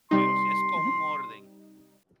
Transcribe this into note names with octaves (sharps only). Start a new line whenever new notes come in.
C3 G3 D#4 C6